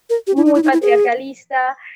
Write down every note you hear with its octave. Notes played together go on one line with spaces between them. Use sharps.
A#4
G4
E4
D#4
E4
D#4
E4
G#4